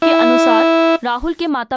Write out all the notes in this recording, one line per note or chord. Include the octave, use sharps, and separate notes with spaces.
E4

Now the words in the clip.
के अनुसार, राहुल के माता